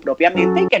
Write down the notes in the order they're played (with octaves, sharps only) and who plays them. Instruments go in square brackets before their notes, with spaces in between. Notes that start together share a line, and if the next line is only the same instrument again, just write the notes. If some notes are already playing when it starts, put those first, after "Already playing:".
[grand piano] F#3 C#4 F#4 A4